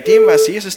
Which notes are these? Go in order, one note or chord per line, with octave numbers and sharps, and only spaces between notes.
A4